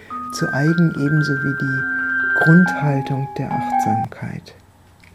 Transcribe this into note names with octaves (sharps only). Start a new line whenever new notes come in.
B3 D#6
G6
D4 G4
F6
D4 F6
G6
F6
G6
G#4 F6
G6
F6
G6
C4 F6
G6
F6
G6
G4 F6
G6
F6
C4 G#5
G4
B3 G#5
G5
G5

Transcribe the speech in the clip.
zu eigen, ebenso wie die Grundhaltung der Achtsamkeit.